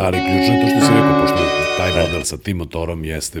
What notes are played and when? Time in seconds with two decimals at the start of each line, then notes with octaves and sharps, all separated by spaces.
0.13 C#4 F#4
0.81 D3
1.36 D#5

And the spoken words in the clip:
Ali ključno je to što si rekao, pošto je taj model sa tim motorom jeste